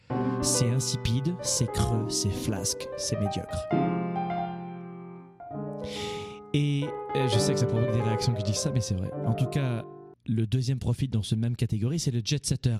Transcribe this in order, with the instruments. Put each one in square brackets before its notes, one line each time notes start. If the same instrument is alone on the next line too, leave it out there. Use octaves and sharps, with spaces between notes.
[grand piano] B2 G3 C4
C4
D4
B4
D5
C5
B4
G#4
F4
C3 G3 D#4
F4
D#4
B3
C4
D4
B4
B4
C5
D5
D5
D#5
G5
D#5
C3 F3 G#3 F5
G5
F5
G5
F5
D3 G#3 D#5
D5
B4
G#4
B4
G#4
G#4
B4
D3 G3 D5
D5
C5
G#4
B4
D#5
D5
C5
C5
C5
D3 G3 D5
F5
D#5
F4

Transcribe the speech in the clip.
C'est insipide, c'est creux, c'est flasque, c'est médiocre. Et euh, je sais que ça provoque des réactions que je dis ça, mais c'est vrai. En tout cas, le deuxième profil dans ce même catégorie, c'est le jet setter.